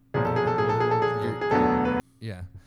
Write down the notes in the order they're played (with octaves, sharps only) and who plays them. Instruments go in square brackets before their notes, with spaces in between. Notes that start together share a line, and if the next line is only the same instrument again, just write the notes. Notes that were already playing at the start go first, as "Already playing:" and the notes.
[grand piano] B1 A#2 F3 G#4
A4
G#4
A4
G#4
A4
G#4
A4
G#4
G#4
E1 D2 D3 F#3 B3 A4
B4